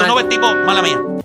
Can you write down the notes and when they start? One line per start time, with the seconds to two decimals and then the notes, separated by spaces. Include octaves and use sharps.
0.15 C3 G3 D4 F#4
1.04 D3 F#3 C4